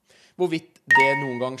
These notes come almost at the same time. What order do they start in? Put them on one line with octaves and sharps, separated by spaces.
A#6 A#5 C#7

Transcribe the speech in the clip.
Hvorvidt det noen gang